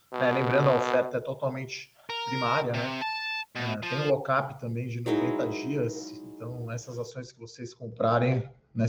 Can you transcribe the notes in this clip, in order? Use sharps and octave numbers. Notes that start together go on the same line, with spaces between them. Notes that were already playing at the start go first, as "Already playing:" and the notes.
B2
A#4
C3
A5
B2
F3
F#3 G#3 D#4 E4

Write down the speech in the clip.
né, lembrando a oferta é totalmente primária, né? Uh, tem um lock-up também de 90 dias, então essas ações que vocês comprarem, né,